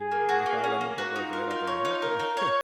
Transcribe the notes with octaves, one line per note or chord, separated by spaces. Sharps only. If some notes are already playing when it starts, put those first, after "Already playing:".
Already playing: G#4
A#3
F#4
A#3
C#4
A#3
F#4
D#4 F4
A#4
D#4
C#5
D#4
A#4
D#4
C#5